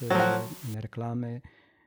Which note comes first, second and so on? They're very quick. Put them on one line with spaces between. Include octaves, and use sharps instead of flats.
F#3 F3 F#4